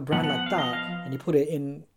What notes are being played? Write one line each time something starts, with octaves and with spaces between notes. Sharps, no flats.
F3 B3 F#5
F#5
F#5
F5
D#5
F5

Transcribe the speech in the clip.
brand like that and you put it in